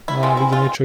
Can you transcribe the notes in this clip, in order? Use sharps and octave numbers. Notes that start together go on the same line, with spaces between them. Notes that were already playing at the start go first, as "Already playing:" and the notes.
E4
E3 G#3 C4 F4
E4
F4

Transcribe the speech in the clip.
vyjde niečo